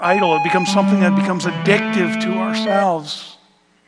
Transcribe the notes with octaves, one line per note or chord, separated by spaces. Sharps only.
G#5
G3
E3
A3
D#5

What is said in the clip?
idol. It becomes something that becomes addictive to ourselves.